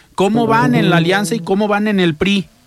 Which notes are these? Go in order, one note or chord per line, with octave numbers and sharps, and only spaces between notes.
D3
C#3
D3
E3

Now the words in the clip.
¿Cómo van en la alianza y cómo van en el PRI